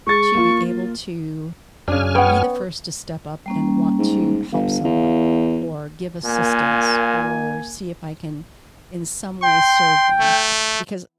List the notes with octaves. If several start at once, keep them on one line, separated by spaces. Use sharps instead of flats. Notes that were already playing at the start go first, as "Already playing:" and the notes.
G#3 C#6 A6
A#3 F4
F#2 C#3 D4 G#5 F6
B3 C#5 F#5 G5
G3 A#3 C#4
G#2
G1 F5
E2
A#2 A#3 G#5
G5 C6
A3